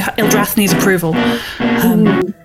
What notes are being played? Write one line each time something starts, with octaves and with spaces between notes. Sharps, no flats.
E2 C#3 G3 B3
E2 C#3 G3 B3
B2 A#3 D4
B2 A#3 D4
C#3 F#3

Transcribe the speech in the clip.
Ildrathni's approval. Um,